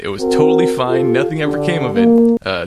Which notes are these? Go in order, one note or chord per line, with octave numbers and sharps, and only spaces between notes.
C4 F#4 A#4
F4 G4 A4
D3 D4 G4
A#3